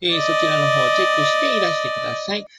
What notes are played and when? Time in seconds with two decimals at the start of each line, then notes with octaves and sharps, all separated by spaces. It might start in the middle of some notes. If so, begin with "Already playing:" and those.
0.12 D5 D#5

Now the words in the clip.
そちらの方をチェックしていらしてください。